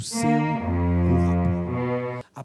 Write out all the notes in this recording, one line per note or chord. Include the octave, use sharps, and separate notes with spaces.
A#3
F2
B2